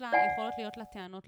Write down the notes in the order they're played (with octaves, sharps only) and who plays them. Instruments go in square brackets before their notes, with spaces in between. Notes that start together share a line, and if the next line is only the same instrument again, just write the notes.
[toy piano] D5 F#5 G#5